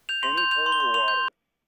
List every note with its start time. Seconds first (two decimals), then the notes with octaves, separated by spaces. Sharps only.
0.09 G6 F7
0.23 C6 F7
0.37 G6 F7
0.51 G6 F7
0.66 C6
0.72 G7
0.80 C6
0.94 C6 F7
1.08 G6